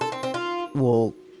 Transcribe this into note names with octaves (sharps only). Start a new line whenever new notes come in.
A4
C4
C4
F4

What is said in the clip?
我